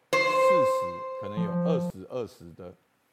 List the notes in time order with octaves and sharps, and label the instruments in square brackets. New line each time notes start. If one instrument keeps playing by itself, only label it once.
[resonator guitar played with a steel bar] C5
[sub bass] F3